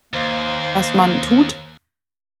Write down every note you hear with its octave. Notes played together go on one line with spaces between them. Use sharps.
D#2 A#3 C5